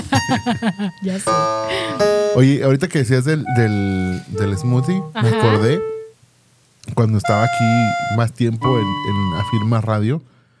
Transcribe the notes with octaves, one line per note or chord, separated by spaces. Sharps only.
A#5
A2
G#3
F#5
A4
D#3
A4
F5
D3 B5 C#6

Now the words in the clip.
Ya sé. Oye, ahorita que decías del, del, del smoothie, me acordé cuando estaba aquí más tiempo en, en Afirma Radio.